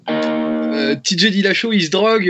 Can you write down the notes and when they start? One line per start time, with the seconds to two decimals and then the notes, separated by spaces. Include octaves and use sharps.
0.08 A#3 D#4 A#4 D#5 F5 G5